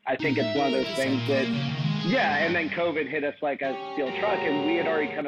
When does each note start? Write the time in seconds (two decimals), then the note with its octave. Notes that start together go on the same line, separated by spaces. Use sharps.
0.20 D#4
0.40 E5
0.57 A#4
0.84 E4
1.04 A#2
1.28 A#3
1.54 C#3
1.69 D#3
1.84 G#3
1.99 G#4
2.13 C4
2.29 G2
3.64 C#4 G4
4.06 F#3 G#3 A#3 A#5